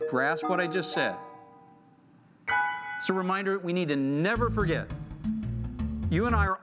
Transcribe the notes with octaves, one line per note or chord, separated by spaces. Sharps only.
A#4 D#5
D#4 F#5 A#5 D#6
D5 F5 G5 A5 B5
G#5 B5 F#6 B6 C#7
A1
D#3
D3
D#3
A3
A#1
B3
D2
F2
D#2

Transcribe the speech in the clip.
grasp what I just said? It's a reminder we need to never forget. You and I are